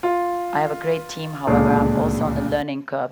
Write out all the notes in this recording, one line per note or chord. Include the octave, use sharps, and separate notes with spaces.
F4
D1 C#2 A#2 D4 G#4 A4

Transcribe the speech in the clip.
I have a great team. However, I'm also on the learning curve.